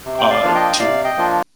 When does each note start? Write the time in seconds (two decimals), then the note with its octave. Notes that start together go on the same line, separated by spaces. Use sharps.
0.05 C3
0.19 G5
0.30 D5 F5
0.42 F3 A#3 D4 F4
0.55 D#5 G5
0.79 C3 D5 F5
1.04 D#5 G5
1.17 F3 A#3 D4 F4